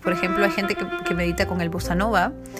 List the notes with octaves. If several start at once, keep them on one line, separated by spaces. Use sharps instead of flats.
E4
F4
E4
F4
E4
F4
F4
F4
F4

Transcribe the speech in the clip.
Por ejemplo, hay gente que, medita con el bossa nova.